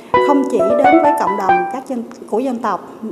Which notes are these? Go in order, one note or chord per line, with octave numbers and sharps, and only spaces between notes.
F#4 B4 B5
E5
D5
F#5
E5
A5
B5
G5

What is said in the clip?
không chỉ đến với cộng đồng các dân của dân tộc